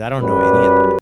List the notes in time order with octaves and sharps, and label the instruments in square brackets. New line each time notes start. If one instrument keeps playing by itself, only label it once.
[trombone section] F#2 G3 B4